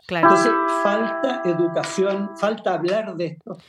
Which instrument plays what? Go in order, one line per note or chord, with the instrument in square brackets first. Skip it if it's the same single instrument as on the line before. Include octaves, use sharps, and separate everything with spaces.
[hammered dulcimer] E4 G4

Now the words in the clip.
Entonces, falta educación, falta hablar de esto.